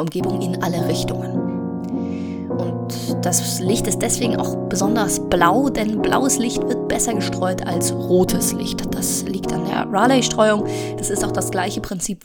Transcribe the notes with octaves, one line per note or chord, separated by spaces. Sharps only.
B2 F#3 C#4 F4
B2 F#3 C#4 F4
F#2 F3 A#3
F#2 F3 A#3
A#2 F3 B3
A#2 F3 B3
B2 F#3 C#4 F4
B2 F#3 C#4 F4
F#2 D#3 G#3 D#4
F#2 D#3 G#3 D#4
C#3 F3 G#3 D#4 F#4
C#3 F3 G#3 D#4 F#4
A#2 F#3 C#4 F4
A#2 F#3 C#4 F4
F2 C#3 F#3 A#3
F2 C#3 F#3 A#3
D#3 A#3 D#4 F#4
D#3 A#3 D#4 F#4
A#2 G#3 D#4 F#4
A#2 G#3 D#4 F#4